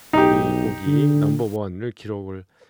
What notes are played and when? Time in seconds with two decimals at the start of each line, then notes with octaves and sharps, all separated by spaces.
0.13 B1 D#4 G4
0.86 D3